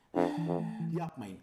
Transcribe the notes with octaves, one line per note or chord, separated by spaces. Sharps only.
F2 D4
E3
F2
A3
E3